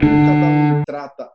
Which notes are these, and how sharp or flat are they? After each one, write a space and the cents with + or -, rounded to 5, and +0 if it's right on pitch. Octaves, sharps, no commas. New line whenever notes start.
D3 +15 D4 +25